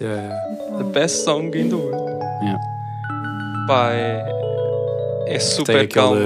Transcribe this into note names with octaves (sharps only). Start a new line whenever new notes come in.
F#5
E5
D4 D5
C#5
D4
C#5
D4
G#4
A3 B4
A4
D4
D3
D4 B4
F#5
D3
F#5
A2 G#5
A2
A2
A2
F#6
D4 E6
F#6
G#3
F#6
A2 E6
A2 F#5
B3 E5
C#5
C#3
B4
C#3 A4
B4
B3
C#5
C#3 C#5
D5
F#3 C#5
C#5
F#3 A4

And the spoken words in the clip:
Yeah, yeah. The best song in the world. Yeah. Pá, é, é Tem super calmo.